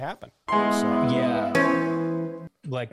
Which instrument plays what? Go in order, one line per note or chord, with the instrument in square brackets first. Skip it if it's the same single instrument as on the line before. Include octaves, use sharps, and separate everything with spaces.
[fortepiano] G#3 C6 [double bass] B3 E4
[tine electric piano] E3 C5 [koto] C#4